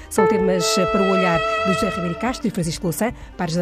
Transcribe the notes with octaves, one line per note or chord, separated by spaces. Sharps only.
A4
E5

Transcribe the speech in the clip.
São temas eh, para o olhar de José Ribeiro Castro e Francisco Louçã, pares da